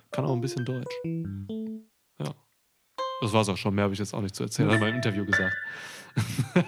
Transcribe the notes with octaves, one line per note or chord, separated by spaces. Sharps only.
D5
F4
G6
B4
E3
G2
A3
C5
E4 A6 A#6
F6 F#6 G#6 A6 B6